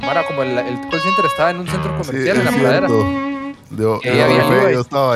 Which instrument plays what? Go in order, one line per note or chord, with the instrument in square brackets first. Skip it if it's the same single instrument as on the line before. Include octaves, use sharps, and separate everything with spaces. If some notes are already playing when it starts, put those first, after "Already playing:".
[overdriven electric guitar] C#4
C#5
D#2
[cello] A#3 B3
C#4
[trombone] C3 [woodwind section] A#3 C#5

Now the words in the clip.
Mara, como el, el call center estaba en un centro comercial sí, en la pradera. Yo, yo fe, estaba